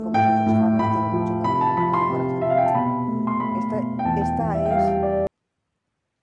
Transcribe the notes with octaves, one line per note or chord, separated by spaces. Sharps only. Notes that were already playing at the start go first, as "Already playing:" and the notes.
Already playing: A3
A2 G5
A2
A2 B5
F3
C3 B5
A5
F3 B5
C6
C3
C3 E5
F5
G5
A5
B2 B5
A3
C6
A3 B5
B2
G5
E2 A5
G5
E2
E5
G5
G3 F5
G5
D5